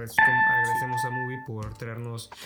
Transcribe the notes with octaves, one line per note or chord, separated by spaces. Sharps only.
A5